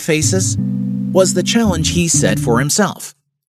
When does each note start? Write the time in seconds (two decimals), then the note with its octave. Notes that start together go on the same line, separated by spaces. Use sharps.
0.22 G#2 B2 C#4
0.57 C3 G3 B3
1.65 F#1 E2 C#4
2.14 D#1 D3 C#4 D4